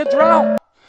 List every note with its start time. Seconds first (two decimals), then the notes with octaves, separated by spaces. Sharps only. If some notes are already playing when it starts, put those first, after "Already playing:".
0.06 C#5
0.13 D5
0.20 A3 E5
0.37 D5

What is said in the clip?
a drought.